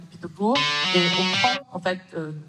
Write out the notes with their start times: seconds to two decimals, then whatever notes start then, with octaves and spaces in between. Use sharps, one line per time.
0.56 D3
0.85 F#3
1.14 F#3
1.33 G3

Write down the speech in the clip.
depuis toujours, et on prend en fait euh,